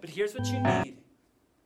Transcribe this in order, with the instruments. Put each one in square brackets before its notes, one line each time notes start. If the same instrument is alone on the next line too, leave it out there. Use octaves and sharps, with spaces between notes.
[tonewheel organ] G#2 B3 G5
[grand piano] A#1 F#2 [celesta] E5 F#5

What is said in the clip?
But here's what you need